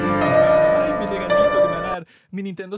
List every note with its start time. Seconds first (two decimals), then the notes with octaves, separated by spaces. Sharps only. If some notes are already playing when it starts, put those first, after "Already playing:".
Already playing: G2 D3 F3 D5
0.21 D#5
1.30 D5